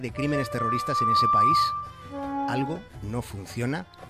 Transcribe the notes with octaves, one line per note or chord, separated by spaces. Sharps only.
D5
D6
C#4